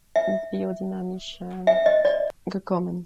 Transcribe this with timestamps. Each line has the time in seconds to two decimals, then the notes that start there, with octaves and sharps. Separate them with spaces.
0.16 E5
1.67 E5
1.86 D#5
2.05 D5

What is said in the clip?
mit biodynamisch äh, gekommen.